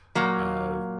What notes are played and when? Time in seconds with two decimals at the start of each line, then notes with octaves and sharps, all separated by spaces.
0.15 A#2 F#3 A#3